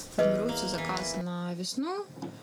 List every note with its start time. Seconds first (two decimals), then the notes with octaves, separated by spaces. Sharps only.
0.19 E2 B4 D#5
0.49 A#3
0.78 E3